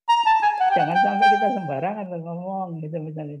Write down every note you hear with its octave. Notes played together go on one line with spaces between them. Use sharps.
A#5
A5
G#5
F#5
G5
F#5
G5
G5